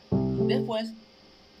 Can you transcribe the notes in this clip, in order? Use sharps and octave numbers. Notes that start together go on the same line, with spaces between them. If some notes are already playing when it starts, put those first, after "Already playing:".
C2
C3 A3